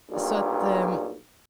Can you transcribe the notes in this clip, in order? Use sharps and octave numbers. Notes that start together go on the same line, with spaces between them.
B1 G2 A#2